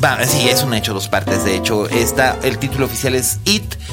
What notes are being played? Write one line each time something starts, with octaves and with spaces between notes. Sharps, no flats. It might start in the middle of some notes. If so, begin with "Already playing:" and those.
G2
F3 A#3 C4 D4 F4
C#3 B3 G#4 C5
F5
A#3 C4 E4 G4 C#5 D5
C#3 A#3 C4 C#4 A4 A#4